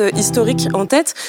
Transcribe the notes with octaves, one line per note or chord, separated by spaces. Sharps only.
E2 C3 E3 G4